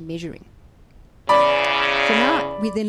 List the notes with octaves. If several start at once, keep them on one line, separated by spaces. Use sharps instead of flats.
E2 C#3 D5 B5